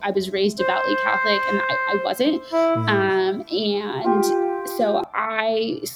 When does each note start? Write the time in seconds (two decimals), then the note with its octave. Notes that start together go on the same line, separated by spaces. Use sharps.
0.59 C5
2.52 E4
4.04 F4 G4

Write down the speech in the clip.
I was raised devoutly Catholic, and I, I wasn't. Mm-hmm. Um, and so I